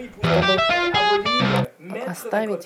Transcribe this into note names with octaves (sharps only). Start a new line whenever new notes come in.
E2
G4
E5
F4
G#4
D5
C2